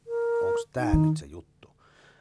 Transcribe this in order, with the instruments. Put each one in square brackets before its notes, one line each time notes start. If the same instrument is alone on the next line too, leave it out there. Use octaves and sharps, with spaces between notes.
[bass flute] A#4
D#4
[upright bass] D#3